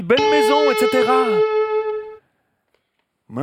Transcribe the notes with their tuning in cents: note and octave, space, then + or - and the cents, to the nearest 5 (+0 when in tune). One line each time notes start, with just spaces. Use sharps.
A4 -30